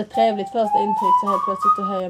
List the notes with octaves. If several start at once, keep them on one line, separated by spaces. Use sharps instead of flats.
G5
G#5
A5
A#5
B5
D6
C#6
D#6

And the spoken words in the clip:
ett trevligt första intryck så helt plötsligt så höjer